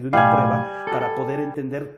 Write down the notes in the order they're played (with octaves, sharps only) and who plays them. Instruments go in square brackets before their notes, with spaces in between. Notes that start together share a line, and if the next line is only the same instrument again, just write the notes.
[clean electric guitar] B1 A2 F5 [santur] G3 G#5
[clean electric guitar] F#4 A4
A4